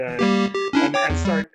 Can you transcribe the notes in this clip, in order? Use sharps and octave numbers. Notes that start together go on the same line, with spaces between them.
G3 A#3 G4
G4
C#4 D4 E4
C#5 G5 D6
E2
G3